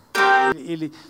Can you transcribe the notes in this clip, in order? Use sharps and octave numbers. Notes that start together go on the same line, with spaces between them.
C4 G4 A#4